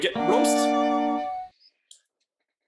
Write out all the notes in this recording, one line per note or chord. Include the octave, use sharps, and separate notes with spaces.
A#3 D4 D5 F#5